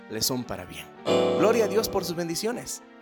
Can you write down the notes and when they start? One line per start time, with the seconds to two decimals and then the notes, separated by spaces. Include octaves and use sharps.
1.06 G#2 D3 E3 F#3 A#3 C4